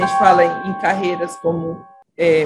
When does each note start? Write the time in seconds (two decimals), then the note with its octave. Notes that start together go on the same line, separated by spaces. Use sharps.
0.01 C#5 G5 C6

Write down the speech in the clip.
gente fala em, em carreiras como é,